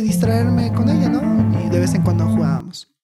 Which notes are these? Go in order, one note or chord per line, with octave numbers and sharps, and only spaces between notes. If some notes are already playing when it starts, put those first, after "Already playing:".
F3
G#2
F3
G#2
A3
F3
D4
A3
G#2
G#2
C4
E3
G#2
A3
E3